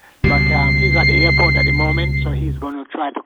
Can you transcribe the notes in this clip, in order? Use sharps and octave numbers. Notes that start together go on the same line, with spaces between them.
C#2 B2 G3 C7